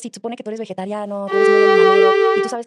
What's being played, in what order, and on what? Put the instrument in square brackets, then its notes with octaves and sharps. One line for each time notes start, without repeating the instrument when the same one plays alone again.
[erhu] G4 [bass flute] A4